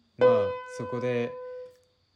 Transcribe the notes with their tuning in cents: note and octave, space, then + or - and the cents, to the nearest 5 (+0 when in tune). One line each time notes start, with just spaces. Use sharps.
B4 +30